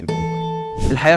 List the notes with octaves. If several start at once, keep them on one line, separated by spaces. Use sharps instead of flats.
E3 A4